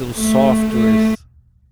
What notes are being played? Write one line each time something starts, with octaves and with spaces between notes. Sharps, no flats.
A3
A3